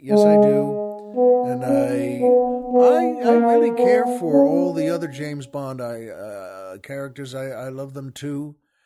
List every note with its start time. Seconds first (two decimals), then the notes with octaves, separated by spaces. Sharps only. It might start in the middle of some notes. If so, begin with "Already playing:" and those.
0.10 G#3
1.15 B3
1.68 C#4
2.20 B3
2.72 B3
3.25 A#3
3.78 B3
4.31 C#4